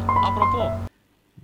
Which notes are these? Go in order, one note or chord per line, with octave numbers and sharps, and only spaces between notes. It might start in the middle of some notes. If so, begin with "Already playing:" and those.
Already playing: F#1
C6
B5
C6
E5